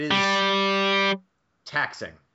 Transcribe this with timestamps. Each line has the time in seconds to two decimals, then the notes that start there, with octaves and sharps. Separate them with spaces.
0.11 G3